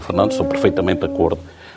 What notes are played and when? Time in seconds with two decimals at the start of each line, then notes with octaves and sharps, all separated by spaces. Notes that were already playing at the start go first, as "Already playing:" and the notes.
0.12 C4
0.41 C#4
0.70 D4
1.00 C#4